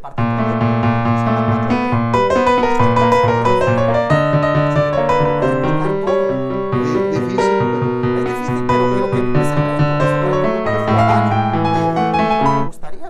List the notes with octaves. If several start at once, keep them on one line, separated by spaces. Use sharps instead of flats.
A#2
A3
A#2
A#2
A#2
A3
A#2
B3
A#2
G3 B4
C5
B3
B4
B3
A#4
A#2 B4
B4
A#3
B4
A#2 A#4
F#3 B4
C5
A#2
C#5
A#3
D5
D3 D#5
D3
D#5
D3
D3 D5
A#3 C#5
B4
D3
B4
C3 C5
D#3
G3
G3 C#5
C3
G3
B2
G3
B2
G3 A#4
B2
B2
B2
B3
B2
B2 B4
G3
B2
D3
D3
D3
D3 C5
F#3
C#5
A3
A2 D#5
A2
F5
G#3
A2 G5
E3
G#5
E3
A3 F#5
G#5
A3
G#5
C#3 B5